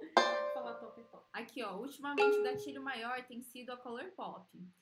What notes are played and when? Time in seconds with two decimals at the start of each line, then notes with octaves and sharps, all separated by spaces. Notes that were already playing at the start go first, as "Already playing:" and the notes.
0.17 C5 D5
2.18 G#4 G#5 F6